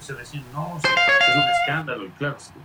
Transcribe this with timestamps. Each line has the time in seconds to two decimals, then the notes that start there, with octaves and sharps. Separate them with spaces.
0.85 C5
0.97 F5
1.09 C#5
1.21 F5